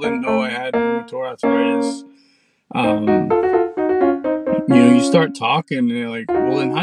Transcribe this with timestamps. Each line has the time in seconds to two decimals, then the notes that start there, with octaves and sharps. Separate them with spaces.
0.04 A#3
0.27 A3
0.74 A#3
1.43 A#3 C#4
2.84 C4 D#4
3.07 D#4 F#4
3.30 F4 A4
3.43 F#4
3.53 F4 A4
3.77 D#4 F#4
3.89 F#4
4.01 C#4 F4
4.24 C4 D#4
4.46 C4 D#4
4.70 C#4 F4
6.29 F4
6.34 D#4 F#4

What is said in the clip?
didn't know I had rheumatoid arthritis. Um, you know, you start talking and they're like, well, then how